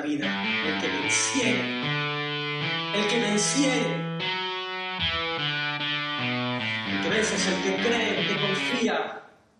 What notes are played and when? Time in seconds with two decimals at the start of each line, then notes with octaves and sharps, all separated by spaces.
0.22 G2
0.43 A2
0.62 G2
0.82 F#2
1.02 A2
1.43 B2
1.82 D3
2.62 E3
4.20 F#3
5.00 E3
5.39 D3
5.80 D3
6.18 B2
6.59 A2
6.86 G2
7.11 E2
7.38 F#2
7.78 G2
8.17 E3
8.37 D3
8.58 C#3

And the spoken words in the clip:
vida. El que venciere, el que venciere. El que vence es el que cree, el que confía,